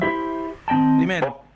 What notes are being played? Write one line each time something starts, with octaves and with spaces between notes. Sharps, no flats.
E4 G4 C5 E5
D#3 C4 D#5 G5 A5